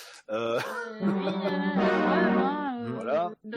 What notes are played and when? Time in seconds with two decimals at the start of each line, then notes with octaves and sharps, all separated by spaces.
1.00 F#3 G3
1.75 F#3 G3 A#3 D#4 F4 F#4